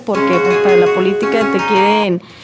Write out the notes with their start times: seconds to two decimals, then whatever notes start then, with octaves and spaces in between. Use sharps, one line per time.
0.14 C#3 G#3 C#4
0.33 F#4
0.45 F#4
0.50 G#4
0.69 G#4
0.86 F#4
1.23 C#4
1.41 C#4
1.59 D#4
1.76 A#3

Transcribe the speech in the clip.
Porque pues para la política te quieren